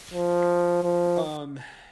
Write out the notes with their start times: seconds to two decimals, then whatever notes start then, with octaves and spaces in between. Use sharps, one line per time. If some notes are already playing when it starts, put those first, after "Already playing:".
0.14 F3
0.83 F3